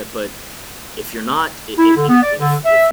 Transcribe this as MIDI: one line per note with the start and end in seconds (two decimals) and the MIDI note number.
1.78 1.95 64
1.96 2.09 50
2.09 2.19 59
2.22 2.33 74
2.39 2.55 50
2.66 2.89 76